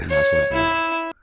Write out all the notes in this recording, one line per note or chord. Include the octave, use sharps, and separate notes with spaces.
C#5
E4